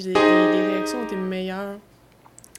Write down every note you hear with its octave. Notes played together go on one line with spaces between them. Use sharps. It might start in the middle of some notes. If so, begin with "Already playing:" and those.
D#4 G4 G#4 C5 D#5 G#5